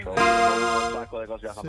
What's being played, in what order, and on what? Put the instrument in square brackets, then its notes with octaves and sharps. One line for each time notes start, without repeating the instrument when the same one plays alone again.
[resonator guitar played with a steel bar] A#3 F4 [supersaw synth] F5 C6 D#6